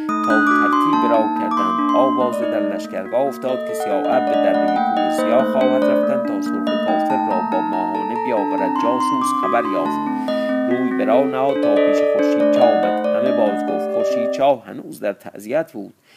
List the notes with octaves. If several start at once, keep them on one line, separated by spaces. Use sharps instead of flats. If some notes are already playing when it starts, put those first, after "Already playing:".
Already playing: D#4
A3 D#6
D#6
D4 F#6
D6
F#4 D#6
D4 C6
A#3 A5
D#4 A5
A#3
D6
A#3 C6
D4
C6
A#3
A3 D#5
D5
D#4 D#5
A3
A#3
F#4
A#3
A4 D#5
A4
F#5
D4
D#5
A3 F#5
D5
D4 D#5
A3 F#5
F#5
A#3 G5
D#4 D#5
A#3 C5
A3 C5
D4 C5
A3 D5
A#3
D4
A#3
A3 D#5
D#4 G5
A3 A5
A#3 A#5
D#4 A5
A#3 A#5
A4 A5
A4 A#5
D4 A5
A5
C4 A#5
C6
D#4 A#5
C4 C6
C6
D4 D6
F#4 D#6
D4 C6
A3 A5
C4
A3 D#5
C4
F#4
C4
A4
A4
C5
D4
D5
A4 D#5
A4 D5
D4 C5
A3 D5
D#5
D#4 F#5
A3 C5
A3 D5
D4 D#5
A3 F#5
G4 D5
G4
D5
D#5
C4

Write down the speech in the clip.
تا ترتیب راه کردند آواز در لشکرگاه افتاد که سیاه ابر به دره کوه سیاه خواهد رفتن تا سرخ کافر را با ماهانه بیاورد. جاسوس خبر یافت. روی به راه تا پیش خورشید چا آمد. همه باز گفت خورشید چا هنوز در تعذیت بود.